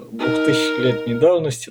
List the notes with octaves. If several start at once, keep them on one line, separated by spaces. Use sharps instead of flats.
D#4 A#4